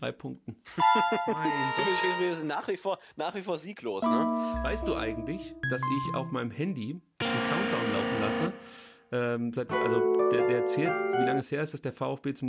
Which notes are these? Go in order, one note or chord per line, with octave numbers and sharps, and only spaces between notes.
F5 A5 B5
G#3 A#4 A#5
A#3 D#4 E5 B5 D6
B1 G#6
D#4 E4 D#5
C3 G#6
C6
E3
A#3 C4
A3 F#4 B4
D5
F5 A5
G4 F5
F#5